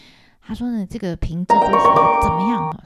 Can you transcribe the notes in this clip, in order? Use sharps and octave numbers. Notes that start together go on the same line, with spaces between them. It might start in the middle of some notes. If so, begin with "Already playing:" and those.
A#5
G5
C#6
C#6
D6